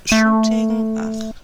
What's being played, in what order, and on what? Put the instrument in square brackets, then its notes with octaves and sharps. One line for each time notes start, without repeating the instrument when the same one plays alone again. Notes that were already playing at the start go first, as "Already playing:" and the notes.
[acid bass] A3